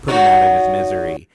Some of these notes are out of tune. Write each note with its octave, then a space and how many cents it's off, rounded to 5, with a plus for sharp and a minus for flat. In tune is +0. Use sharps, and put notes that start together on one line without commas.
D#4 +0 F#4 +0 C#5 +40